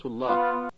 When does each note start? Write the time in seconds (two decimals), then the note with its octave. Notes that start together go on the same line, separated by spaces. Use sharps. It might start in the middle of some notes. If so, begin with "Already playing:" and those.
0.25 B3 F4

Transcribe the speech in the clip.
الله.